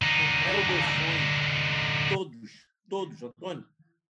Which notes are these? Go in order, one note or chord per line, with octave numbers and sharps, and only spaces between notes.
D3 D#4